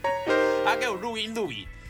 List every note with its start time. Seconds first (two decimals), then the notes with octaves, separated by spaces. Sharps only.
0.04 C#5 A#5
0.27 D#4 G4 A#4 C5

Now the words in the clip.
她给我录音录影，